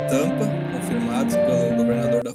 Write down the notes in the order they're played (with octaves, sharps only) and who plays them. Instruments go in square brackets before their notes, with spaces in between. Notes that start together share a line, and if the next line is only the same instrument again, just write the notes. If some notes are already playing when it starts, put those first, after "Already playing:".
Already playing: [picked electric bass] D3 [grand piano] C5 D5 E5
[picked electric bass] C4
D3
F3
G2
A#3
G2
[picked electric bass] F3 [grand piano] D5
[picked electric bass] C3
A#3
C3
[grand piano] D5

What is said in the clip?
Tampa, confirmados pelo governador da